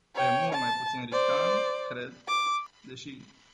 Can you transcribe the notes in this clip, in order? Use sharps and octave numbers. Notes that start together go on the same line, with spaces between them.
C#5 G5
A5
C5 D5
D6